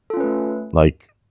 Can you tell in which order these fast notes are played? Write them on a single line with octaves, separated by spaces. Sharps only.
A4 F4 C#4 B4 A3